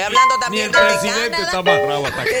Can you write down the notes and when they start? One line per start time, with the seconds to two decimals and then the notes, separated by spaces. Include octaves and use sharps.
0.15 C6 C7
0.73 D5 E5 B5 F6 G#6
1.66 G#4 D5 G5 A#6